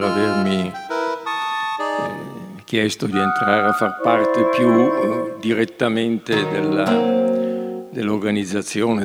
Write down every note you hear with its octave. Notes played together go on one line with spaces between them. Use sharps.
G#3 F4 E6 F6
E5
G5
E4 A#4 B4
A5 C#6 D#6
D#4 G#4 D5
F#5 D#6 F6 F#6
E4 C5 D5 C#6
D#3 F#3 D#4
F#3 A#3 C4